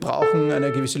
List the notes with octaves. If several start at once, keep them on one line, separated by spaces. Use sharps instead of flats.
A4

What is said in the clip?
brauchen eine gewisse